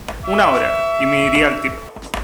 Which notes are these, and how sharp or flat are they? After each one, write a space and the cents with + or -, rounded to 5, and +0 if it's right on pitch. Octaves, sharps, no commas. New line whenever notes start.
E5 +10 C#6 +40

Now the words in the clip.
una hora y me iría al tiro.